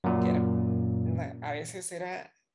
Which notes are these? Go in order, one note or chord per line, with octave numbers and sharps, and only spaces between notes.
F#2 A#2